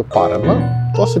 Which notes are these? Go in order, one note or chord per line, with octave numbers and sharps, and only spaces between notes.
E4 G#4 C5 D5 D#5
D#2 E3 F3 B3 C#4 D4
F#5
A4 A#4